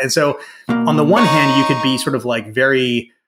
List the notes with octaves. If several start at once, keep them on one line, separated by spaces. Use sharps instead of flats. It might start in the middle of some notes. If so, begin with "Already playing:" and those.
B2 A#3
D#4 C#5 C#6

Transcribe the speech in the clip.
And so on the one hand, you could be sort of like very